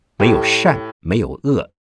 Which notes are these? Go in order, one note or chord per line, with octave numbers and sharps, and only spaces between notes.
A2 G4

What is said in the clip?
没有善，没有恶，